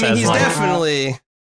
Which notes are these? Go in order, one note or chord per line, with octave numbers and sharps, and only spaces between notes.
E3
F3
E2 E3
D3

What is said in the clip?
Well, I mean, he's like, definitely